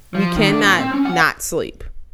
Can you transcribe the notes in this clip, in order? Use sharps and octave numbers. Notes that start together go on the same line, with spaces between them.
F3
D#3
D4
A#2
C4
C#4
F#5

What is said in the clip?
We cannot not sleep,